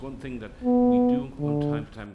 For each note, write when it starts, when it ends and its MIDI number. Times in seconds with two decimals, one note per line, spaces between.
0.64 1.18 59
1.39 1.78 50